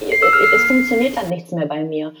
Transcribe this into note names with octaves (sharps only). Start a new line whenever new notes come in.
C7
E6
F6
C7
C7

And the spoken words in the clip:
es funktioniert dann nichts mehr bei mir.